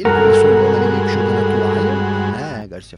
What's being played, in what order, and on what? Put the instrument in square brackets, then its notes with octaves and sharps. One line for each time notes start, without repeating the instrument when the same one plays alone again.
[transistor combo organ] G2 G#3 F#4 [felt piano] A4 [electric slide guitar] A#4 [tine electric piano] F#5 A#5